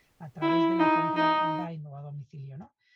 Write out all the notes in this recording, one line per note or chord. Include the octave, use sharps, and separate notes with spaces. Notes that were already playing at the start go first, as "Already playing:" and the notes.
E4
D#4
D#4